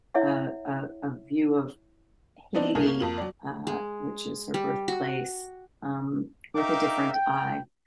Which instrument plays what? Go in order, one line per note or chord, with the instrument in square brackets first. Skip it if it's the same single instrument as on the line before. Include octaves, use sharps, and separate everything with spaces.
[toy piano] E4 C#5 E5 F#5
[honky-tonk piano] B3 C4 D4 D#4 D5
C2 A3 G#4 A#4
A#3 C#4
F2 A#3 F4 F#7
F#3 D5
[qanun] G#3
G3
F#4
[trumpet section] D#4 A#4 E5 F5 G5 D6
G5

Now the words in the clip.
a, a, a view of Haiti, uh, which is her birthplace, um, with a different eye